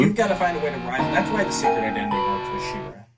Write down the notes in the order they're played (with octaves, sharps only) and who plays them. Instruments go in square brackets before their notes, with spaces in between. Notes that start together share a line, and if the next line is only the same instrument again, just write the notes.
[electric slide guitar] F3 G4 G#5
[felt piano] F#1 D#3 A#5 [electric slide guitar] A#3 C#4 A5
[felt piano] A#4 E5 G5 [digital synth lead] G#5
[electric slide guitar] C#3 F#4 [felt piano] B4 A5 [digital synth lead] B5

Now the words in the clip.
you've got to find a way to rise. That's why the secret identity works with She-Ra.